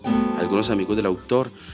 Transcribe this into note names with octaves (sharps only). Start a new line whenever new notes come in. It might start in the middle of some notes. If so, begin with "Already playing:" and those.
G2 A3 B3 F#4 C5 G5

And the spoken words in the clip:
Algunos amigos del autor